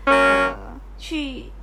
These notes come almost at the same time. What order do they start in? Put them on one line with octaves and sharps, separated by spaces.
C#4 A#3 F#3